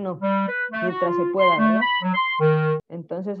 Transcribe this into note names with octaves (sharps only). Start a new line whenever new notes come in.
G3
B4
A3
F#4
F4
C6
A3
B5
F#3
C6
D#3